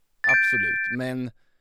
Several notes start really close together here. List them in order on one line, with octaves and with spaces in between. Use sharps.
A6 D7 G6